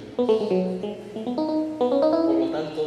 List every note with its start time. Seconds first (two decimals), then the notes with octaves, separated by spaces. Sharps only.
0.19 B3
0.29 A3
0.40 G#3
0.51 F#3
0.83 G#3
1.16 A3
1.27 B3
1.38 D#4
1.49 D#4
1.81 B3
1.92 C#4
2.02 D#4
2.13 E4